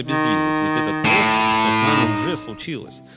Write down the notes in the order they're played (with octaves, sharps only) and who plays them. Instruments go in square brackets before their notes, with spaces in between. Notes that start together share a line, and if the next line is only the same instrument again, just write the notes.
[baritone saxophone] D#3
[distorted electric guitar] A2
[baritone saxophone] D#4